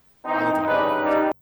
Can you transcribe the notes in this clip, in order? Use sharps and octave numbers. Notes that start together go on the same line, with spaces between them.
E3 C4 D#4
C#3 G3 D4 D#4 B4
G3 D#4